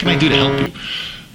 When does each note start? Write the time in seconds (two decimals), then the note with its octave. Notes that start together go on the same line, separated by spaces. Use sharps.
0.05 A#1 C#3
0.31 A#1 C#3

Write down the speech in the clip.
can I do to help you?